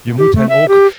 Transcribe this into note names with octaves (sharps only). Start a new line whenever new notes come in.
G4
A3
E5
G4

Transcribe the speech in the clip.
Je moet hen ook,